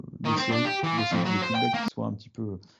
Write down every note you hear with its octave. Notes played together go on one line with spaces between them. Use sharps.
D#3
C4
D4
G4
E3
F4
F2
F#3
C5
G5
A#3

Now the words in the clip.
des séries de ces équipes-là qui soient un petit peu,